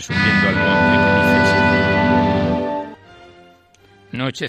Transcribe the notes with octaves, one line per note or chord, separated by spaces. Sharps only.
E2 G2 B3
A3 B3 D4 G4 B4 A5